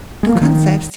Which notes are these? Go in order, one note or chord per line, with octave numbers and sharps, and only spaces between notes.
G#3
A#3
F3
D#3